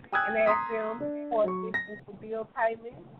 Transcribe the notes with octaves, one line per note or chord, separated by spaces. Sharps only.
G5 G#5 D#6 E6 F#6 G#6
A#5 C6 D#6 B6
D4
F#3 C#6
A#6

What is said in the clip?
and asked them for assistance with bill payments.